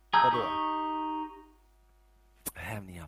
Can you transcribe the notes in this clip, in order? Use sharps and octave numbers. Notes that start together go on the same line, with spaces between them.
G#4 A#5 E6 G6
D#4 G4 C#6